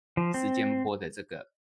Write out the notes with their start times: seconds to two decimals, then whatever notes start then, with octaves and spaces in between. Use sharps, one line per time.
0.17 F3
0.34 C4